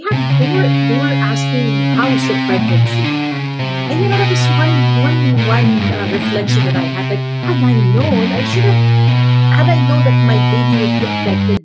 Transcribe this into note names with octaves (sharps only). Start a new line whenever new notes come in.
C3
C#3
D3
C#3
C3
C#3
C3
B2
A2
A#2
A#2
D3
C#3
C3
B2
A#2
B2
A#2
B2
A2
G2
G2
G#2
A#2
A2
B2
C3
C3
B2
G2
G2
F#2
A2
A#2
B2
A#2
G#2
G2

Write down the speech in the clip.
had, they were, they were asking, how was your pregnancy? Hmm. And you know, that was one, one, one uh, reflection that I had. Like, had I known, I should have, had I known that my baby would be affected